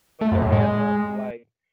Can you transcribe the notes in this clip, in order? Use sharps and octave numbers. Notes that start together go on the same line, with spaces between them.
A3
F#2
A2
G#3